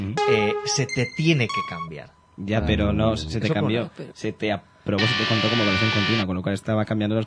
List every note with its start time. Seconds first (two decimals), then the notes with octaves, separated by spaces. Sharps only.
0.17 G#4
0.89 C7
1.49 C#6
2.60 D#2
4.99 F#4 D5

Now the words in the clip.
eh, se te tiene que cambiar Ya, pero no, se te Eso cambió. Se te aprobó, se te contó como evaluación continua, con lo cual estaba cambiando los